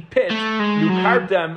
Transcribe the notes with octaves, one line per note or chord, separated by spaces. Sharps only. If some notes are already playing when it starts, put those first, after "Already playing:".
A3
G#3
F#3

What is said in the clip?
pit Nukartem,